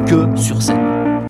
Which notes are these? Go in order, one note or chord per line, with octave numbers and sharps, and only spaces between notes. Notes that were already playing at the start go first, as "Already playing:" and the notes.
Already playing: A#1 A2 A3 C4
A#3 D4
D4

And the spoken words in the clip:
que sur scène.